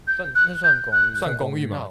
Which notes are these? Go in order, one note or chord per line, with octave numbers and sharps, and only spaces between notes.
G6
F#6
G6
F#6